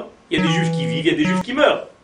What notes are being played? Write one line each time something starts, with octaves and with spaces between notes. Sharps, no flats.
F#3
E3
F#3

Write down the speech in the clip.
il y a des juifs qui vivent, il y a des juifs qui meurent.